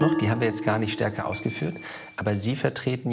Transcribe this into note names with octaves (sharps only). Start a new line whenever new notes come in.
D#4 E4
D7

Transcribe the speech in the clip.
noch, die haben wir jetzt gar nicht stärker ausgeführt, aber Sie vertreten